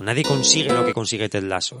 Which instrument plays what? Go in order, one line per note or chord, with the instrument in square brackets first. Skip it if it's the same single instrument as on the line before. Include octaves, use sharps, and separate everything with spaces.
[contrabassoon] C2 [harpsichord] B4 A#5
[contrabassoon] F3 [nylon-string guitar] B3 [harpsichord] E4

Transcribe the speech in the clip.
nadie consigue lo que consigue Ted Lasso.